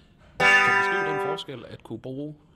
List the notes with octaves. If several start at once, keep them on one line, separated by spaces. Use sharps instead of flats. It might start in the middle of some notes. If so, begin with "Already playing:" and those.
G3 B3